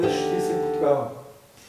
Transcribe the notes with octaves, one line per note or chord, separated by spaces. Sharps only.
D#2 D3 G4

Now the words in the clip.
da justiça em Portugal.